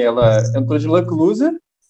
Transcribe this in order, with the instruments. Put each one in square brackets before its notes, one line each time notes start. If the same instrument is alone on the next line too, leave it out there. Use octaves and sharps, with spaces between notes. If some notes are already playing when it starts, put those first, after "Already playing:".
[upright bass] A#2 A3